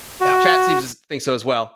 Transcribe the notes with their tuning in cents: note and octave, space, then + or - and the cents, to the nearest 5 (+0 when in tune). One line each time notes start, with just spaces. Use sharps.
F#4 +5